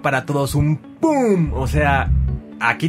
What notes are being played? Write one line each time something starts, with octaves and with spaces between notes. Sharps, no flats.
D1
E2
C2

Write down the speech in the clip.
para todos un ¡boom! O sea, aquí